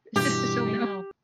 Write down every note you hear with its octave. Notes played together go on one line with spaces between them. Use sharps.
G2 B2 E3 G4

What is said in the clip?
She'll, she'll I know. know.